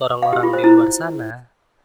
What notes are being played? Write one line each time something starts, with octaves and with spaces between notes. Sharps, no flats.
F5
G4
F4
C5
E4